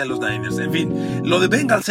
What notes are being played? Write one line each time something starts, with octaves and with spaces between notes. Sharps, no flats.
D#4 F#4
A#2
F#3 B3 D#4 A#4
E3
A#3 C#4 F#4
B2
G#3 C#4
B2